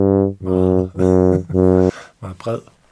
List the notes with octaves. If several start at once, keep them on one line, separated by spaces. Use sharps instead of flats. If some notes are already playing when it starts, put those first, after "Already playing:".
Already playing: G2
F#2
F#2
F#2